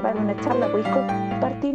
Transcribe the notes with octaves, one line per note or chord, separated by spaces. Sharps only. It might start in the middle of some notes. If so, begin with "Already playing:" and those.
Already playing: G3 D5
A2
A2
C5
D4 D5
G3 F5
A2 G5
A2 F5